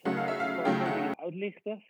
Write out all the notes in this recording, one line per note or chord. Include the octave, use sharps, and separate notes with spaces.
C#3 F#3 A3 F#5
F5
E5
F5
C#3 F#3 A3 G5
F#5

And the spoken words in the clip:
Uh, ik zal twee dingen uitlichten.